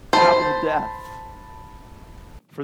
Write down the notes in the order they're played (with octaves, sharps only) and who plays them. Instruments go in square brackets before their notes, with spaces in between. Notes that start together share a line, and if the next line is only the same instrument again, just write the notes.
[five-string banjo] C5 [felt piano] A5 B5